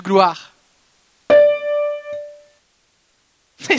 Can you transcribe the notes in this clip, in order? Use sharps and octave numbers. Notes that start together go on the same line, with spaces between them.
D5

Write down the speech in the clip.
gloire? C'est